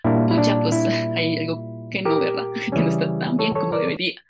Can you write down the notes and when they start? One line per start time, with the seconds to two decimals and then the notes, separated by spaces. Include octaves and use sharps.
0.04 A#2 G3 A#3 D4 E4
0.31 E4
0.38 D4
0.72 E4
2.05 G4 A#4
2.72 C#3 E3 G3 C#4
3.39 A4 C#5
3.55 A4 C#5
3.72 A#4 D5